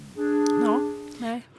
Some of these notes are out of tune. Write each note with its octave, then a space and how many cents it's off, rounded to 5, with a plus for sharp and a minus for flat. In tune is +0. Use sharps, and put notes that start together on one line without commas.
D4 +0 G#4 +0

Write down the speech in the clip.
ja, nej.